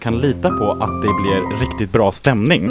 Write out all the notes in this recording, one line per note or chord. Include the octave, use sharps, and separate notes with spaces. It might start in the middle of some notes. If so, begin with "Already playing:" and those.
F2
C3 F3 D#6
F2 D6
C6
C3 F3 B5
A#5